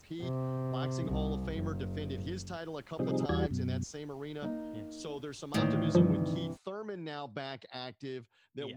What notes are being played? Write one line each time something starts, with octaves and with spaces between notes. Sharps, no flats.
C3
C2
F#1
C3 F3 G3 C4 D#4 G#4
E2 E3 G3 F#4 D5 G#6
F#2 B2
A#3 D#4
D2 A2 D#3 E3 A#3
G2 C3 E3 F3